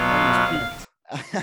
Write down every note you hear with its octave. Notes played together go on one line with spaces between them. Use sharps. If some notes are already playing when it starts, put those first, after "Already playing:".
Already playing: B2 F#3 B3 F4 F5